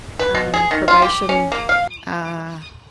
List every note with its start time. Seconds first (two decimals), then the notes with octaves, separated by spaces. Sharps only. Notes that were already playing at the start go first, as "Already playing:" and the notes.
0.19 B4
0.35 B2
0.54 G#4
0.71 D#3
0.88 F4
1.02 G4
1.29 C#4
1.52 A#3
1.69 F5